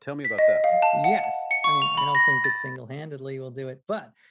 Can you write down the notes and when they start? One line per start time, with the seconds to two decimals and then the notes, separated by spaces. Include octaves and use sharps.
0.25 B6
0.38 D#5
0.64 F5
0.82 A5
1.04 F#5
1.24 A5
1.51 C#7
1.64 C#6
1.82 F7
1.98 B5
2.15 A#6
2.44 A6